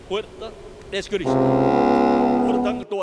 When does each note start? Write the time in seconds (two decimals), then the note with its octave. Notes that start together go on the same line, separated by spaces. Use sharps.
1.25 C#2 C3
1.71 B3